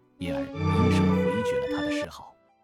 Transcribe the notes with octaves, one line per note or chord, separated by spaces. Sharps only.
C#4
F#2 D#3 A4 D6
B4
D4 A6